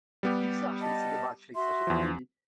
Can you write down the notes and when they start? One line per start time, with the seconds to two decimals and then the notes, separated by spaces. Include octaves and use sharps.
0.23 G3 B3 G4
0.80 D#5 A5
1.54 F#4 E5 C6
1.87 E2 F3